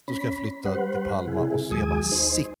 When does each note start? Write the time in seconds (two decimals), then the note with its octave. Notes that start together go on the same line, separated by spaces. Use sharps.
0.08 C#4 B5
0.66 G3 B4 C5 F#5
1.27 C3 E4 G#4
1.71 D#2 F#3 G#3 G#5 D#6
2.12 D#4 C5